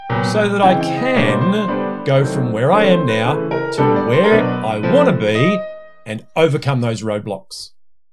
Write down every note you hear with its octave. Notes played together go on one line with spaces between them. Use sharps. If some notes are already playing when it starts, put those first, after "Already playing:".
Already playing: G5
A#2 F#3 B3
C#3 E3 G#3 C4 G5
G5
D#5
B2 G3 A#3 D4 C#5
C5
C5
C5
D3 G3 B3 D4 D5
D#3 F#3 A3 C4
D3 F3 A3 C4 C#5
C5
B4
C#3 E3 A3 B4
A#4
D3 G3 B3 D4 A4
D5
C5
A#4
B2 F#3 B3 D4 B4
F3 A3 C4
D#5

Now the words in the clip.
so that I can go from where I am now to where I want to be and overcome those roadblocks.